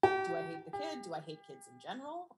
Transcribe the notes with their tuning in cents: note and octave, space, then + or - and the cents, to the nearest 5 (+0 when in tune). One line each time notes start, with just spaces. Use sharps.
G4 -35
G4 +35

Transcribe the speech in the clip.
do I hate the kid? Do I hate kids in general?